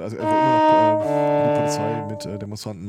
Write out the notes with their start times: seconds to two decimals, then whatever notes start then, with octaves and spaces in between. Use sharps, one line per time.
0.23 D#4
1.03 D3